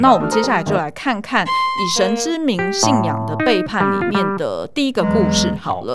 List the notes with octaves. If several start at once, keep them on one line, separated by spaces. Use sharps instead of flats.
D#5 G5 A5 D#6 E6
A3 D4 F#4 A4 F6
A4 A#4 C5 A#5 D#6 F6
G3
G#1 D#3 A3 D#4 D#5 E5
C6
A#3
G4
A2
D#4
G3
F4
G3
E2 E3 F#3 G#3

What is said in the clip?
那我们接下来就来看看以神之名信仰的背叛里面的第一个故事好了。